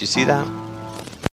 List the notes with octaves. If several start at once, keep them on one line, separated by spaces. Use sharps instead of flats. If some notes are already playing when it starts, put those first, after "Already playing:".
A2 F3 A3 E4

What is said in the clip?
you see that?